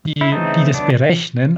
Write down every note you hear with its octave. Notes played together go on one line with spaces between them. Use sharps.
E4
C#3 E3 A3 C4 D#4
D3 F#3 B3 D4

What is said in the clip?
die, die das berechnen,